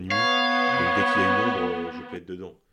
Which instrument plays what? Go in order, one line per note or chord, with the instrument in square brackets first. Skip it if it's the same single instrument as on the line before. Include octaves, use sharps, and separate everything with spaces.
[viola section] B3 [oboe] C#5 [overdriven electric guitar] F5